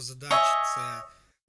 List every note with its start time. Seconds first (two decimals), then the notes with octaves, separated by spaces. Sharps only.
0.31 C#5 D#5 E5 G#5